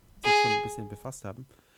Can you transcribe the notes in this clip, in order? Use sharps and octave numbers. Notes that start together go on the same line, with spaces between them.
G#4